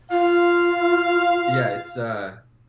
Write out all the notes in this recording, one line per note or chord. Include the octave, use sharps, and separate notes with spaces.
F4 F5